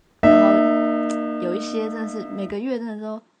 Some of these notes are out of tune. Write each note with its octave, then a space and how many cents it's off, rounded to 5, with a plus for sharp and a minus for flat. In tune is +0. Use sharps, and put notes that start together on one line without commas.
A#3 +0 D#4 -35 E5 -5